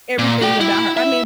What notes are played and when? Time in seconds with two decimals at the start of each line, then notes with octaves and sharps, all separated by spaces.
0.19 A#2
0.42 F#4 G5
0.61 E4
0.97 E5